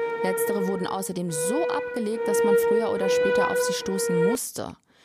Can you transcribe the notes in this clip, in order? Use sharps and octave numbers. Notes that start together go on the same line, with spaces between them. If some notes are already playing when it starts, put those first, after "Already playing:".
Already playing: A#4
B4
A#4
B4
A#4